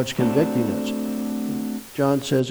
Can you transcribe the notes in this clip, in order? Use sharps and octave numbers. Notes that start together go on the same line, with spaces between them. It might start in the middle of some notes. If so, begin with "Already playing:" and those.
A3 C4 D4 F#4 G4 A4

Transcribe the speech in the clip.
it's convicting us. John says,